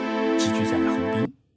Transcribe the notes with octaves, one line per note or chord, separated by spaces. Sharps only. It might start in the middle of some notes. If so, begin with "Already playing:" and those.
Already playing: A3 C4 E4 A4